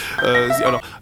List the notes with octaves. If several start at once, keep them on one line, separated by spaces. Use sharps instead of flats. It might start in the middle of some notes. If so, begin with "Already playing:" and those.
G6
A#6
E5
C#6